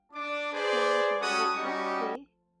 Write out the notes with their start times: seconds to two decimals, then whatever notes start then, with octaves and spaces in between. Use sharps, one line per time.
0.14 D4 D6
0.53 G#4 B4 C5 D5
1.20 G3 C#4 F#4 A4 F#5 D#6
1.54 G3 C#4 D#4 F#4 G4 C#6